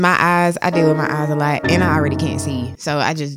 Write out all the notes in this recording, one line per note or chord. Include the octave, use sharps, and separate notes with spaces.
C#4 D#4 E4 A4 A#4
F#1 G#2 C3 D#4 F#4 A6